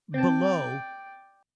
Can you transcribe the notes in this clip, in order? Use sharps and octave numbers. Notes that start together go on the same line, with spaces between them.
C4 D5 G5 A5